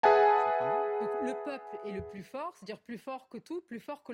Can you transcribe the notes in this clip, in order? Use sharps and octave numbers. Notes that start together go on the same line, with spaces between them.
G#4 B4 E5 F#5 G#5 A5